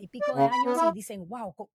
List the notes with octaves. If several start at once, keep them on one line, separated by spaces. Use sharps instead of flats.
D5
C#3
B5
B3
E4